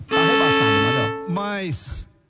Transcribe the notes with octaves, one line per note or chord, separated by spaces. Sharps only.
C#4 A4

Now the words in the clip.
Tá rebaixado, Emanuel. Mas